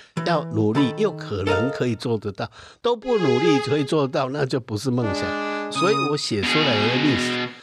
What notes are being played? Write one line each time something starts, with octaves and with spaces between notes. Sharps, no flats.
E3
D#3 A4 B5
A4 A#4 D#5 F5
G#4
G#3 D4
C#3 D#6
B2 G#4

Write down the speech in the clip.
要努力又可能可以做得到，都不努力可以做到，那就不是梦想。所以我写出来的 list